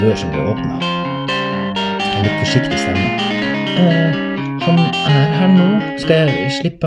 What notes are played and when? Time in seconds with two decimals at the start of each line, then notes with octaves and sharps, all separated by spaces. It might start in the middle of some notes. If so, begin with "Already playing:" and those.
Already playing: G3 A#4
0.10 G2
0.34 C3
0.57 F2
0.81 F3 C5
1.05 C#3
1.28 G3 C5
1.53 G2
1.76 G3 A#4
1.99 G#2 G4
2.24 D#3 D#4
2.47 C#4
2.71 G#3 F4
2.95 A#2 F4
3.18 G#3 G4
3.30 D#4
3.42 C#3 C#4
3.54 D#4
3.67 G3
3.91 C#4
4.13 G3
4.37 C#3
4.61 C3 F4
4.77 G4
4.85 F2
4.93 G4
5.09 G#3 G#4
5.33 C#3
5.57 D#3
5.80 C#4
6.04 D#3
6.28 C#4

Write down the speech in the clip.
dør som ble åpna. En litt forsiktig stemme. eh, han er her nå. Skal jeg slippe